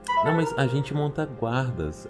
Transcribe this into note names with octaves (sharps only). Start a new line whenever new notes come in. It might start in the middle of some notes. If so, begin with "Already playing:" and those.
B5
E5
A4
B4
A#4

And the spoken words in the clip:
Não, mas a gente monta guardas.